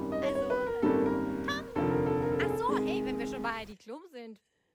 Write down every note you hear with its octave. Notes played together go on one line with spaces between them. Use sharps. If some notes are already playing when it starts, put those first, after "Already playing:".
Already playing: G#1 F#2 D#3 G3
D#5
C#5
C#5
B4
A#4
G#1 F#2 D#3 G3 A#3 A4
A#4
F1 D#2 D3 F3 A#3 A4
A#4
A4
A#4
A4
G#4
A4
C2 C3 D#3 G#3 G#4